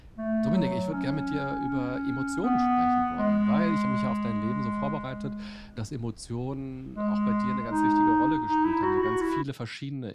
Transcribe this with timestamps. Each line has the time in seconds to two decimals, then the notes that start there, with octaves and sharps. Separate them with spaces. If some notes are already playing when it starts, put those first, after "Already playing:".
0.18 A3
0.54 F#3
0.93 C#4
1.67 C#4
2.43 B3
3.18 G#3
6.95 G#3
7.70 D#4
8.46 D#4
8.64 E4
8.83 F#4
9.03 F#4
9.22 E4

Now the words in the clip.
Dominik, ich würde gerne mit dir über Emotionen sprechen wollen, weil ich habe mich ja auf dein Leben so vorbereitet, dass Emotionen auch bei dir eine ganz wichtige Rolle gespielt haben, so ganz viele verschiedene